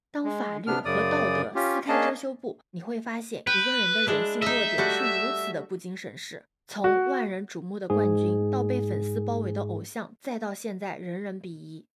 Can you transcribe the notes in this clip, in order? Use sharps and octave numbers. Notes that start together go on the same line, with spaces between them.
G#3
C3 B3 D4 F6
F#2 C#3 D5 D#6
C#4 F4 G4
A#3 C#4 D4 G#4 D#5 A5
B4 G5
G#3 D4 E4
D#4 D#5 E5
G3 A3 F#4
F#4
G#2 G#4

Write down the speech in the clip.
当法律和道德撕开遮羞布，你会发现一个人的人性弱点是如此的不经审视。从万人瞩目的冠军，到被粉丝包围的偶像，再到现在人人鄙夷。